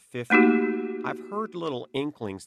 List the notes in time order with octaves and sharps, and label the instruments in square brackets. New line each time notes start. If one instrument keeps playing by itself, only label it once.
[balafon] A3 A#3 D#4 F#4 G4